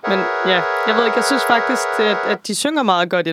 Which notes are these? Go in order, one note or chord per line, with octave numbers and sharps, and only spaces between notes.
G#4 A#4 B4 C#5 E5 F#5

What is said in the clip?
Men ja, jeg ved ikke, jeg synes faktisk, at, at de synger meget godt i